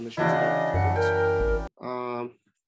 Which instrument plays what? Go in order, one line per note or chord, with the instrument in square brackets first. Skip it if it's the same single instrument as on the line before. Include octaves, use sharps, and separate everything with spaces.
[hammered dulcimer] C#3 D4 E4 [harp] E3 F#4 D5 [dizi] D#5
[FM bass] F#2 [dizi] F#5
[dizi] A#4 [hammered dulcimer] G5
[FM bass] G#1